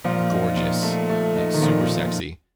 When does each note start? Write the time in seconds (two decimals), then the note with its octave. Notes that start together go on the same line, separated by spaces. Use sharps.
0.04 A#2 F3
0.31 D#4
0.56 A#2
0.82 A3
1.09 A3
1.36 D#4
1.54 D#3
1.62 A#2 F3
1.88 A#2